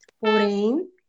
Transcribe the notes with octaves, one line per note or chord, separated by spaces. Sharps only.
A4